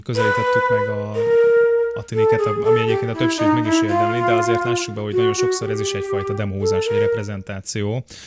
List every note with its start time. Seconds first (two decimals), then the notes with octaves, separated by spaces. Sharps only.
0.16 B4
1.15 A#4
2.14 A4
2.38 G#4
2.64 A4
2.88 G4
3.14 E4
3.37 D#4
3.63 E4
3.88 F4
5.12 F#4
5.36 F#4
5.61 G#4
5.65 G4
6.61 A4
6.85 A#4